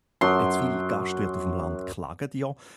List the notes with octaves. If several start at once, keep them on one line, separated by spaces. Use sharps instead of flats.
F#2 C6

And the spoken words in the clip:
Jetzt viele Gastwirte auf dem Land klagen ja